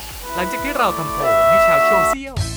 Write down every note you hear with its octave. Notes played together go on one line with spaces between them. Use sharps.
B3 E4 B4
A3 E4 D5
B3 F#4 E5
A3 D4 F#4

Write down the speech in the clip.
หลังจากที่เราทำโพลให้ชาวโซเชียล